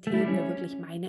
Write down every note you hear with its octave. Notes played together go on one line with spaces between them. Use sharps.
A3
E4
G3
C#4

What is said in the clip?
Themen wäre wirklich meine